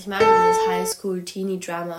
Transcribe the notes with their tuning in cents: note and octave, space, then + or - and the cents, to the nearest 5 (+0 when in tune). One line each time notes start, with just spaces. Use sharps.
A4 +10